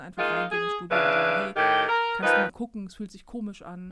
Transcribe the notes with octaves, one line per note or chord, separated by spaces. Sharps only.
G#3 A#3 D#4 F4
G#4
C#3 D4 E4 B4 F5
A2 D#3 G4
A#4
D#3 F3 D#4 B4